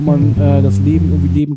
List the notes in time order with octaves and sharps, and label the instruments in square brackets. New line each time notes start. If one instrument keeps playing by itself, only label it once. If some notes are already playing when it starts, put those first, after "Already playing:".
[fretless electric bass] E3
A2
G2
F2